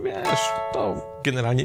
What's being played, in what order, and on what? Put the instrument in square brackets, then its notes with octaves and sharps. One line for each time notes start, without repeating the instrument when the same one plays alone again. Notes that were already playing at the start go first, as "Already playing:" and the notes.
[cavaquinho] A4 C#5 E5